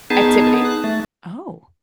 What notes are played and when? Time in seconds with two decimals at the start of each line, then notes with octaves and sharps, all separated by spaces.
0.10 B3 D#4 G#4 A5
0.65 F#6
0.84 A3